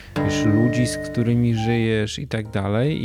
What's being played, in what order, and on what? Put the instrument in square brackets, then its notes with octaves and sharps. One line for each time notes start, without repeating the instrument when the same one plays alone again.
[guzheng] G2 [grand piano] D3 [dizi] D#5
[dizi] G5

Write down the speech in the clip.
wiesz, ludzi, z którymi żyjesz i tak dalej.